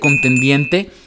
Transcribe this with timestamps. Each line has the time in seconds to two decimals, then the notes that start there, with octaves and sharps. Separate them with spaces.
0.04 D#7
0.09 E7
0.23 E7
0.36 E7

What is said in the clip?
contendiente